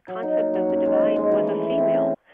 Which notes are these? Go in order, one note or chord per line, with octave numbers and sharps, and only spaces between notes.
F#3
D#4
A#3
F#3
F#2
G#3
F3
G#3
E3
A3
A3
C4
C#4